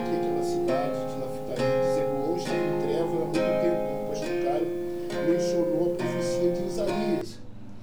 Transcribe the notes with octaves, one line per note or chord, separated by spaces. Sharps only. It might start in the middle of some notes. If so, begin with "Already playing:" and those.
Already playing: C3 F3 A#3 F4 G#4
G#2 D#3 C4 G#4
C3 G#3 C4 G#4
D#3 G#3 C4 F4 G#4
D#3 G#3 C4 D#4 G#4
F3 A#3 D#4
F2 F3 G#3
F2 C3 F3 A#3 D#4
D#3 G#3 F4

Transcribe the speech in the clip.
que aquela cidade de Naftali, de Zebulon, estava em trevas há muito tempo, como o pastor Caio mencionou a profecia de Isaías,